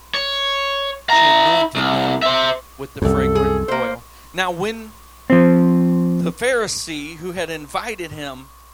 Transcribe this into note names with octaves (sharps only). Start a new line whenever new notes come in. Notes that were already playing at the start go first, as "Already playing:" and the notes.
C#5
E4 A#5
C2
C5 E5
C2 F#2 A4
G#4
A#3 C5
F3 C4